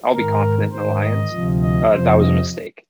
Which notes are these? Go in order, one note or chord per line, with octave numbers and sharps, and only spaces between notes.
G#2 D#3 A#4
G#2 D#3 C5
D#5
D2 C3 F3
D#5
F2 C3 F3 C5
D#5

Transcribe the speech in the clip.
I'll be confident in the Lions. Uh, that was a mistake.